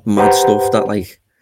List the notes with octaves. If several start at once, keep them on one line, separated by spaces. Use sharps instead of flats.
G4 B4 C5 F#5 A#5 G6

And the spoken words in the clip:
mad stuff that like